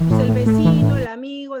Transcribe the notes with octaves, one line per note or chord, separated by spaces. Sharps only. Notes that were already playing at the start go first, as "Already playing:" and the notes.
Already playing: E3
A2
A2
A3
E3
A2